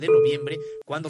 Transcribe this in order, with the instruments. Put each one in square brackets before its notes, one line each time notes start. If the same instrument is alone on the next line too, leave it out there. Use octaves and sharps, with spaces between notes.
[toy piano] A4